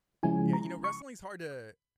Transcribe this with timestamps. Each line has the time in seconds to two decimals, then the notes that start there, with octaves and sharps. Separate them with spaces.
0.23 C#3 F3 G#3 C#4 E4 G#5
0.53 A#5
0.84 C#6